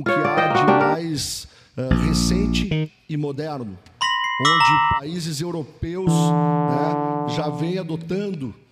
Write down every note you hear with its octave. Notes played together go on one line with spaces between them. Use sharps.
F4 C#5
D5
C5 D#5 G5
A#3 F#4
A#3 D4 G4
A#4
A#1
D#3
B5 C6 A#6 B6 F#7
C7
D6 E6 A#6 B6 F#7
A#5
D3 E3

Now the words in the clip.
o que há de mais uh, recente e moderno, onde países europeus né, já vêm adotando